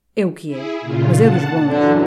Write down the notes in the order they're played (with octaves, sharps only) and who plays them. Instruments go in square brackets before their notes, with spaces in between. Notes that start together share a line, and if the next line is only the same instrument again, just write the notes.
[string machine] E4 G#4
A#2 C#3 F4
F#5 A5
[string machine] F#2 E3 F#3 [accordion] D3